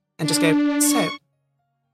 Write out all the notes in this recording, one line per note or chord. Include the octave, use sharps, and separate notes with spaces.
D4
C#6